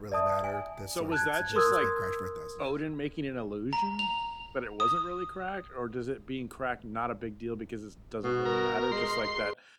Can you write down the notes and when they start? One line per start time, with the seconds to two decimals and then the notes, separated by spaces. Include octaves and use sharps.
0.12 D5 E5 A5 D#6
0.44 G#5
1.12 A5 F#6 G#6
1.55 A#4 C6 D#6 E6 G#6
3.73 A#5
3.99 F7
4.80 D#6
8.24 B2
8.46 A#4
8.92 G#3 C6